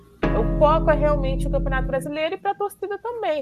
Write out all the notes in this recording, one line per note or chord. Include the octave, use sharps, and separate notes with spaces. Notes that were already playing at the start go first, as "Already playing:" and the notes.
F1 C#3 E3 G#3